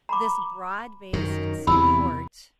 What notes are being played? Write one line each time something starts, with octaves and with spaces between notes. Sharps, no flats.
A#5 B5 D6
F#2 D#3
E2 C3 E3 B5 E6